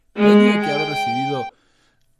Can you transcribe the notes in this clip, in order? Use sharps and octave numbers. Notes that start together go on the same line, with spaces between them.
G#3
G5